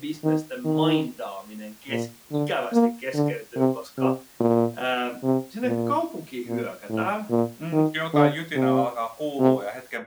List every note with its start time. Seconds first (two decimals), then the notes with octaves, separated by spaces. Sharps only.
0.24 D#3
0.65 D#3
1.90 A#2
2.32 D3
2.73 A#3
3.14 D3
3.56 C3
3.98 C3
4.40 A#2
5.23 C3
5.65 A#2
6.47 A#2
6.90 A2
7.30 A#2
7.72 D#3
8.14 D3
8.55 C3
9.39 C3